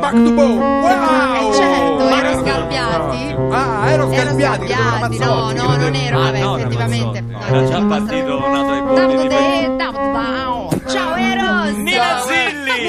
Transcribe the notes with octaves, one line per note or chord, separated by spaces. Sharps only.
A#3
C#4
C4
C#4
C4
E3
E3
C3
C3
C3
A#2
C3
C#3
C3
A#2
C3
G#3
C4
C#4
C4
C#4
C4
C#4
C4
C4
A#3
G#3